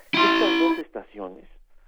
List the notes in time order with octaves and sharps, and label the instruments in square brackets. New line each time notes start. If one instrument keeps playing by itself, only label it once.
[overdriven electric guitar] E4 C6